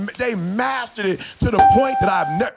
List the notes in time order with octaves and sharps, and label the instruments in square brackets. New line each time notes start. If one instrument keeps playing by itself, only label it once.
[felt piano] G5